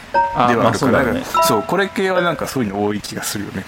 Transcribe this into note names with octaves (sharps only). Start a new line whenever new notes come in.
C#5 A#5
E5 B5 E6
C5 C#5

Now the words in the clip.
はあるまあからそうだね。そうこれ系はなんかそういうの多い気がするよね。